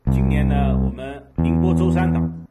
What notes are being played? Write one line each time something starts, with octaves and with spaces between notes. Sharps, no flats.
C2
E2